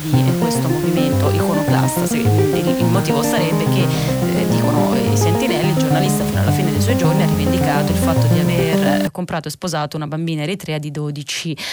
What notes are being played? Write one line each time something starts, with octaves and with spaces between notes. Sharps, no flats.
C3
F3
A#3
C3
F4
F3
C4
G2
G4
G3
D4
C3
D#4
F3
A#3
G#2
G4
F3
C4
A#2
D#3
A#3
D4
D#3
G#3
C3
D#3
C2
C4
F3
G#3
A#2
D4
G3
A#3
G#2
G#4
A#3
F4
D#3
C4
D3
G#3
D2
G2
D3
G#3
G2
C4
D#3
G#3
F2
C4
D3
G3
F2
C4
A#2
F3
C2
G4
G3
D4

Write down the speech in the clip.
di questo movimento iconoclasta. Se, mm, il, il, motivo sarebbe che, eh, dicono i sentinelli, il giornalista fino alla fine dei suoi giorni ha rivendicato il fatto di aver comprato e sposato una bambina eritrea di 12